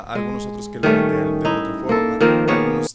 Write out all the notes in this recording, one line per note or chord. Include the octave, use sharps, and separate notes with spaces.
G#3
D#3 G3 A3 C#4
D#4 E4
A#3 A4
D#3 F3 A#3 C4
A#3 B3 G#4 C#5